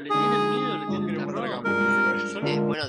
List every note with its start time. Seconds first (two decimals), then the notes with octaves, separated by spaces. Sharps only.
0.10 D3 G#3 D#4 G#4
0.88 G2 D3 F3 G#3
1.65 G2 F3 G#3 D4 G#4 A#4
2.42 D3 G#3 D4 F4 A#4